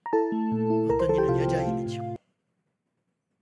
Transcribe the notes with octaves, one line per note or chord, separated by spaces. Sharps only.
A#5
E4 A4 A5
A3
A#2
E4
C2 A#4 A#5
C5 C6
F3 A4 A5
G4 G5
C3 F4 F5
C3
A3
A2